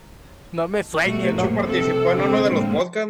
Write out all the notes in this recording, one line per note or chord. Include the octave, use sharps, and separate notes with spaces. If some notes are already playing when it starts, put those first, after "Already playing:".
B2 A3 F#4
G2 A#2 F3 F#3
C3 A4
D3 C4
A2 G3 G#3 A#3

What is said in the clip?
no me sueñe, de hecho, participó en uno de los podcasts,